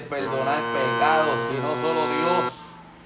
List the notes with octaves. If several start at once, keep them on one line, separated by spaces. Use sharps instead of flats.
G2
A#2
C#3
B2